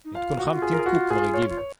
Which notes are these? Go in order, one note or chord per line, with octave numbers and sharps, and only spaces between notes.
D#4
F4 F5
F#4
F4
G#4
A#4
G#4
F#4
G#4
C#5
F4
C#5